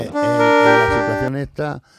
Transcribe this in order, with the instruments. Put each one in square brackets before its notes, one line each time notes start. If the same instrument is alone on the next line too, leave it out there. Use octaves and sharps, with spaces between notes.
[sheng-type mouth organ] D4
A#4
G4
D4